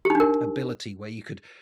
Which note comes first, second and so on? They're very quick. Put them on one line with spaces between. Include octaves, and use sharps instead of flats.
G4 D#4 D4 A#4